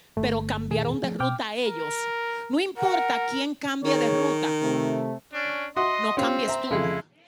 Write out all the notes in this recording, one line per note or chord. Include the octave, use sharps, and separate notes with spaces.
G1 A3
E1 A#2 D#3 G#4
F3 A3
B2 G5 D6 F6
A#4
A#4 F#5
D#3 G#4 C#5
C3 A3
C#4 D4
F#4 D#5 E5 C6 D#6
C4 C#4 F4 G4
E5 G5 A#5
F2 C#3 G#3 A3 E4